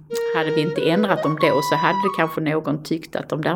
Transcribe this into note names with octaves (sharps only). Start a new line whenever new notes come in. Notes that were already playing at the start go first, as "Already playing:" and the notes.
A#4
C#5
B4
C#5
D#5
C#6
C#6
B5
D#6
C#6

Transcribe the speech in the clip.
hade vi inte ändrat dem då så hade det kanske någon tyckt att de där